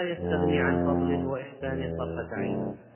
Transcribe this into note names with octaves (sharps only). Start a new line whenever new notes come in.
F2
E2
C2 G2 C3 F#3 A3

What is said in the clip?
يستغني عن فضله وإحسانه طرفة عين.